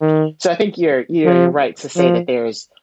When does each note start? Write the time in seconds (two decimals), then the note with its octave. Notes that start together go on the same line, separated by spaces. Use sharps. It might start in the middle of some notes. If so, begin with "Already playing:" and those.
Already playing: D#3
1.25 F3
1.97 F3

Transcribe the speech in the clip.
So I think you're you know you're right to say that there's